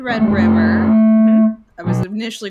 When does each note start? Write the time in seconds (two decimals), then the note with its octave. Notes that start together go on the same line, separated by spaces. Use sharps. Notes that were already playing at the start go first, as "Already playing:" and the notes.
0.11 B3
0.19 A3
0.28 F#2 C#3 G#3
0.37 A3
1.86 B2 F#3